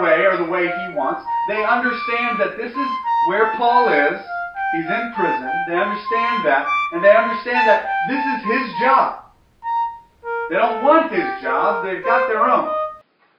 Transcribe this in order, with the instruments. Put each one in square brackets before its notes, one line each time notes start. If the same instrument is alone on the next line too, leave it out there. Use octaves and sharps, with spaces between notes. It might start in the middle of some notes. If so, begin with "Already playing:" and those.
Already playing: [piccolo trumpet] D#5
F5
G5
A#5
C6
D6
C6
A#5
A5
G5
F5
G5
F5
A5
G5
C6
C6
D6
C6
A5
G5
A5
C6
A#5
A#5
A#4
A4
G4
A#4
C5
D5
D#5